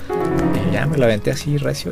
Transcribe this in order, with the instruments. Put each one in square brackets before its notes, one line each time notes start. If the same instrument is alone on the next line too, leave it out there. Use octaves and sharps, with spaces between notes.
[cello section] F2 C#3 E3 [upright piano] F#4 G#4
[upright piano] E4 F#4
E4 F#4
D#4 F4